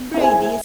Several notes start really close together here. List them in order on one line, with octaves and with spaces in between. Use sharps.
E4 C5 G#4 G#5